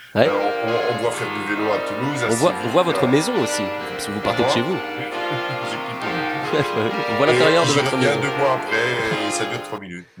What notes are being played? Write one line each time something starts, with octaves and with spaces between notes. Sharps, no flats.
G2 D3 F3 A#3 G4 A#4
D3 G#3 F4 G#4
G#2 D#3 G3 A#3 D4 F4
A#2 G3 A#3 C4 D#4
D3 G3 A#3 D4
D3 F3 A#3 C4
C3 G3 A#3
G#2 G3 A#3 D4
D3 G3 A#3 C4
C3 F3 A#3 D4
G#2 G3 A#3 D4
G2 F3 A#3 D4 F4
C3 D#3 A#3
G#2 F3 A#3 D#4 G4
D3 G3 A#3 F4 G#4
A#2 G3 A#3 G4 A#4
A#2 G3 A#3 G#4 C5
C3 F3 A#3 G4 A#4
G2 D3 F3 G#3
C3 G3 A#3 G#4 C5
G2 D3 F3 F4 G#4